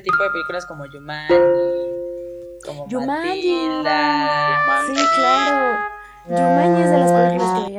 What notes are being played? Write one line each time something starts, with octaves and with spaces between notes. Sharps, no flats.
D#6 F6
F4 C5
C4
D4
D5
E5
G#4
F3
F#3